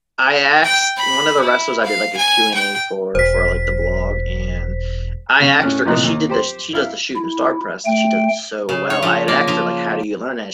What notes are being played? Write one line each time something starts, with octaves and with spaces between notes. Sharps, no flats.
G5
B5
E4
F5
G#5
G5
E1 C5 B6
C#3
A2 C#4 F6 F#6
A#1 A2 C3 D#5 F#6
D#2
G4 C5
E4 F5 F6
E4
A3 G5
C#3
C#5
F3
A#3
F3